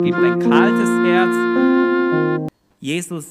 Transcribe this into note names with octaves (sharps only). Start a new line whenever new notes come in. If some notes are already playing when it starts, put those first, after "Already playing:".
Already playing: F3
F4
F3
A#3
F4
C4
C4
D#3